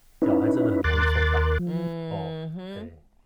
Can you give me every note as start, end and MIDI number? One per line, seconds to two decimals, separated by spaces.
0.22 0.81 61
0.22 0.81 63
0.22 0.81 64
0.22 0.81 71
0.84 1.58 39
0.84 1.58 70
0.84 1.58 84
0.84 1.58 86
0.84 1.58 90
0.84 1.58 93
1.59 1.87 53